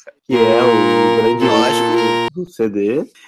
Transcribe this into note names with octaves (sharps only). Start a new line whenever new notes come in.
A#2 A#4
A#2 A4
A2
A#2
A#4